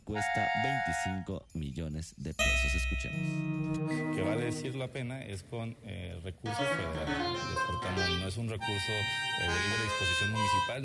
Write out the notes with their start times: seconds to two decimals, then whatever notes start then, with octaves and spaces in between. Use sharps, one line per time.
0.15 F5 F#5 G#5 A#5
2.39 B1 D#5 E5
3.11 D3 D#3 F3
3.91 B3 B6
6.46 A#3
6.59 C#4
6.71 E3
6.95 G#2
7.07 C#3
7.19 F4
7.34 C4
7.56 C5
7.82 A#2
7.97 G4
8.62 G5 A#5
9.48 G#3
9.88 C5
10.35 C5 B5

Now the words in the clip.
cuesta 25 millones de pesos. Escuchemos que vale decir la pena es con eh, recurso federal eh, de Fortamun. No es un recurso eh, de libre disposición municipal